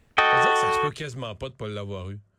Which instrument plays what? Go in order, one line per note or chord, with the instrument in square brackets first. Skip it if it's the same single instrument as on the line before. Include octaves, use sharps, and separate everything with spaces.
[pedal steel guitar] F#4 A4 D#5 G5